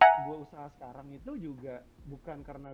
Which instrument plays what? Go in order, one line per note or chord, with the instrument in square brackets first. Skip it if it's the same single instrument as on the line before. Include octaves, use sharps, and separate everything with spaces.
[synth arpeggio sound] E5 F#5 G#5 A#5